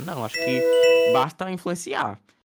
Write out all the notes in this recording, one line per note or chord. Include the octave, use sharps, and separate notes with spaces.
E4 B4 E5 B6 E7
F#7
B6 E7